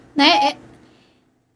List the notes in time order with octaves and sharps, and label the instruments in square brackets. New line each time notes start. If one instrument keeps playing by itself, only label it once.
[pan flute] G#5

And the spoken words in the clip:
né? é-